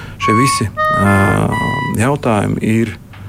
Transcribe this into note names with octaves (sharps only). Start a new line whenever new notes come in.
C#6
D#5
F4
B5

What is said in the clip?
Šie visi uh, jautājumi ir